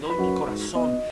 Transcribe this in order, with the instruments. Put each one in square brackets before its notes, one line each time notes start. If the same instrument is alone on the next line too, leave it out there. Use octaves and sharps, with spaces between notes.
[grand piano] B4 B5
[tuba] F#2 [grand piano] F#4 F#5
[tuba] G#2
[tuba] B3 [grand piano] D#5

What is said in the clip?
doy mi corazón.